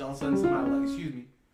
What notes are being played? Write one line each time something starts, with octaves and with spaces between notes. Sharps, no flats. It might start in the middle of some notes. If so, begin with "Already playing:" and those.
C#4
G3
F4
C#4
C#4